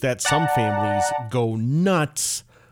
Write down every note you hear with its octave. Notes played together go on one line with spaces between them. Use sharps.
D5 F#5 A5 A#5